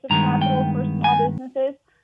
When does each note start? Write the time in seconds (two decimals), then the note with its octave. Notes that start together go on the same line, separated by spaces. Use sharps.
0.10 G2 D#3 G#3 B3 A#5
0.41 G5
1.04 G#5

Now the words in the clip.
of capital for small businesses.